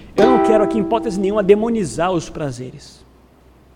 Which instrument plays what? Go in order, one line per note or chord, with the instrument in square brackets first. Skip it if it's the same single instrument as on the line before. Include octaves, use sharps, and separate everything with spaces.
[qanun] E4 G4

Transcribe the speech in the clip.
eu não quero aqui, em hipótese nenhuma, demonizar os prazeres.